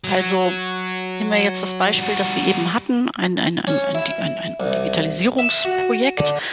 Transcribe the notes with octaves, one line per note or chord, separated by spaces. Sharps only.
F#3
G3 F#4
C#4
E4
C2
E5
F#4
D3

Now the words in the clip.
Also nehmen wir jetzt das Beispiel, das Sie eben hatten, ein, ein, ein, ein, Digitalisierungsprojekt,